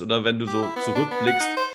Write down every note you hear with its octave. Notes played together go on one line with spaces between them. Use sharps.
G4
E4
B3
D4
B3
F#5
D#4
C5